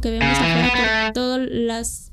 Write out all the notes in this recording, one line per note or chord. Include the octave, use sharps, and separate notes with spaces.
C#3
E3
B3
B3
A3